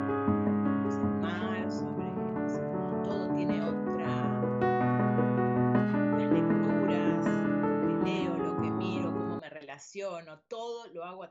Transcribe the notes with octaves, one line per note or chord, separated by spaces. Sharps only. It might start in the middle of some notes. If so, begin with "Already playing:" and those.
Already playing: G#2 G#3 C#4
G#4
G#2
G#3
C#4
G#4
G#2
F#3
A3
D4
D3
F#3
A3
D4
D3
F#3
A3
D4
D3
G#3
B3
F#4
B2
G#3
B3
F#4
B2
G#3
B3
F#4
B2
G#3
D4
A4
E3
G#3
D4
A4
E3
G#3
D4
A4
E3
F#3
C#4
G#4
A2
F#3
C#4
G#4